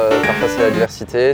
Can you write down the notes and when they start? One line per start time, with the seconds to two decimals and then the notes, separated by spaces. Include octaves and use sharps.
0.11 D4 F#4 A4 A#4
0.23 D2 G#3 G#6 A#6 D7
0.41 D4 B4
0.57 C4 C#5
0.71 F3 G#3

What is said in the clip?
faire face à l'adversité.